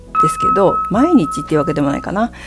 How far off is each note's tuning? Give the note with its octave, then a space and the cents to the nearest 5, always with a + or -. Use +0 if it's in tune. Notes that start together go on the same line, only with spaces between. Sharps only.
E6 -40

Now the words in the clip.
ですけど毎日っていうわけでもないかな、ま